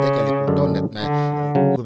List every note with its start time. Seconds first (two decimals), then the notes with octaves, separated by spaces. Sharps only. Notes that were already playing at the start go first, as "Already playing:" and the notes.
Already playing: C#3
0.47 F#2 D3 G#3 D4 A4
1.01 D3
1.55 C#3 F#3